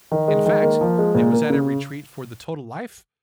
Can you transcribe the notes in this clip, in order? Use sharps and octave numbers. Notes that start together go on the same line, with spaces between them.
D#3
G#3
D#3
A#3
F3
G#3
A#2
A#3
C#3